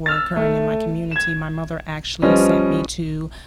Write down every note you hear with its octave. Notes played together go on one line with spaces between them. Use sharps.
E6 F6 A6
A3
G#6 E7
F3 G3 C#4 F4 B4 D#5